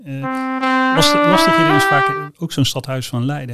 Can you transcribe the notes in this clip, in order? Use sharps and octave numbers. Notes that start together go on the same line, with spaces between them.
C4
C4
D4
E4
G4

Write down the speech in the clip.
Uh, lastig, lastig hierin is vaak ook zo'n stadhuis van Leiden.